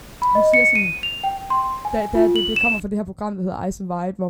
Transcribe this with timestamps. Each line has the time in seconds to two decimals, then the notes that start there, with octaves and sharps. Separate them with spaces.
0.22 B5
0.35 D#5
0.54 C#7
0.75 D#7
1.03 F7
1.24 G5
1.50 C6
1.85 G#5
2.15 F4
2.36 F#7
2.56 E7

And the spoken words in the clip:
hun siger sådan, Da, da, det, det kommer fra det her program, der hedder Ice and White, hvor